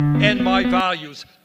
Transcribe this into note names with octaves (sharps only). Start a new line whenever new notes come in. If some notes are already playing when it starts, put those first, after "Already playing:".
Already playing: D3
B3
B3
B3